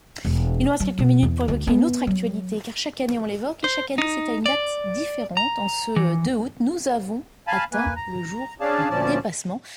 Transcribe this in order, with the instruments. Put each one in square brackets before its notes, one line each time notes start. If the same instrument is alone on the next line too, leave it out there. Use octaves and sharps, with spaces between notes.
[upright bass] E1
F#3
B2
E2
D2
B3
F#3
[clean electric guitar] C5
D#4
D5
A#5
E3
[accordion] F5 G#5 A5 B5
A#3 B4 G#5
A#5
C#4 D4 G#4 D5 F5 A5
D2 A#2 F3 C#4 D5 A5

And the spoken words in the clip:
Il nous reste quelques minutes pour évoquer une autre actualité, car chaque année on l'évoque et chaque année c'est à une date différente. En ce 2 août, nous avons atteint le jour du dépassement,